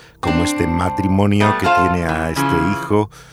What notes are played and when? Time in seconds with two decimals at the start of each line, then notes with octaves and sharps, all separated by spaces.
0.23 C4 D4
1.40 G3 A3 B3
1.64 F4 A4 C5 F5
2.09 E3
2.36 C#3 E3 F3